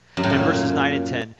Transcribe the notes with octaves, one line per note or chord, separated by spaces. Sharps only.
F#2
A2
A#2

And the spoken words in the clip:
and verses 9 and 10.